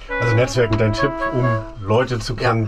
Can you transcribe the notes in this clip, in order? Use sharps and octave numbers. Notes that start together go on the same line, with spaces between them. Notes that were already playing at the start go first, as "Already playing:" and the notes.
C#4 B4
E4
C#5
C#5
C#5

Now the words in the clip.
Also Netzwerken dein Tipp, um Leute zu kennen, ja.